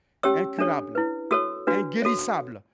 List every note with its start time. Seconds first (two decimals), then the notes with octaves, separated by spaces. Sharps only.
0.23 C#4 G4 C#5 E6
0.59 D4 A4 C#5
0.95 E4 B4
1.31 F#4 A4 C#5 E6
1.67 D4 F#4 B4
2.02 F#4 A4 C#5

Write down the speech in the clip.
incurable, inguérissable.